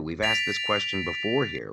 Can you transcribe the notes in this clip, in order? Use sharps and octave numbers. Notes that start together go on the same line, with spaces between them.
A6 B6 D7 F7